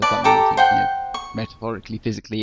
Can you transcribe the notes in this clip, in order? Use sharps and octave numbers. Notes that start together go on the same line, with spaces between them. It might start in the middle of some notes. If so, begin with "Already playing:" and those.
B4 D5 A5
G4 A4 A#5 D6
C5 F#5 G5
C#6